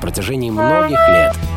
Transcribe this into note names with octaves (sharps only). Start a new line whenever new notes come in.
D#4
E5